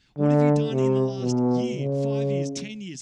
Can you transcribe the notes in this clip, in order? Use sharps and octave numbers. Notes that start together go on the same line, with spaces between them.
D3
C3
B2
C#3